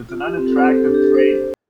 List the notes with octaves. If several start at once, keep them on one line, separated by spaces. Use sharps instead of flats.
F4
G4
C4
A4
C5
A4
G4
D4
G4
A4
C5